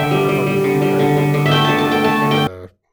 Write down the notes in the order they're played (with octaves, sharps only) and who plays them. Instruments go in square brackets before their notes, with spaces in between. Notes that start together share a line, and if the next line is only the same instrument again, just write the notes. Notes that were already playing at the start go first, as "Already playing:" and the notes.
Already playing: [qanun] D3 E5 G5
G3
G3
G3
D3
G3
D3
D3
D3
E5
A3 G5
D3 A5
A5
A3 G5
A3 A5
D3
G5